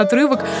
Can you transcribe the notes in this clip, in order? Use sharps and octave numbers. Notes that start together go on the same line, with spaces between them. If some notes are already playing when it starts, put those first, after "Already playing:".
Already playing: D4
F#2 C#3 E3 A3 D#4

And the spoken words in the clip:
отрывок,